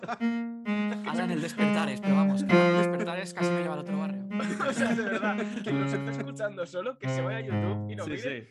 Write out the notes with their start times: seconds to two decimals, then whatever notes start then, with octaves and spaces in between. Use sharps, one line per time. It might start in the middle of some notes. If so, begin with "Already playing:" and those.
0.20 A#3
0.66 G#3
1.11 A#3
1.58 G#3
2.02 G3
2.49 F3
3.39 F3
3.86 G3
4.31 G#3
4.77 A#3
5.22 G#3
5.68 C#3
7.04 C3
7.50 G#2